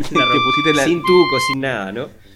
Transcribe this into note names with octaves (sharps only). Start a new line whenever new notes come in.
D6
C6